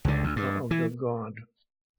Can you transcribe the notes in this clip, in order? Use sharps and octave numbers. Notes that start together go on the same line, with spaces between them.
C#2 D3
D2
G2
E3